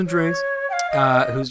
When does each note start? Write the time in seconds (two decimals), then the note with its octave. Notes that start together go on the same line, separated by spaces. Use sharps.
0.06 C#5
0.69 G5
0.73 F5
0.90 D#5
1.11 D#5